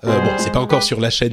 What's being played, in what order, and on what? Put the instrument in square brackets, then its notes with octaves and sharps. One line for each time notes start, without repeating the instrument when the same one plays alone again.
[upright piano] B2 [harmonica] G#4 C5
[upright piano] G3
G#3
[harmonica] G4 B4